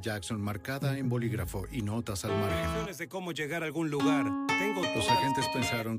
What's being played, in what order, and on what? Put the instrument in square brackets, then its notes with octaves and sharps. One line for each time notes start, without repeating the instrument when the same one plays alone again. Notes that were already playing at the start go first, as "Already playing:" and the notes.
[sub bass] C3
B2
G#1
[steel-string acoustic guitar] E3 G4 A4 [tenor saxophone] A3
[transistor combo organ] E3 [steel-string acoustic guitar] E5
[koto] C#4
A4
D#5
A#5
D#5
F5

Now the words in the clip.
Jackson marcada en bolígrafo y notas al margen. Direcciones de cómo llegar a algún lugar. Tengo Los agentes pensaron